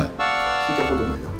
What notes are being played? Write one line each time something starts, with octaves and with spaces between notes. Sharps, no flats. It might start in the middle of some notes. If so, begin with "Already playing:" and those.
D5 F5 F#5 A5 C#6 E6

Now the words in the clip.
はい、聞いたことないな。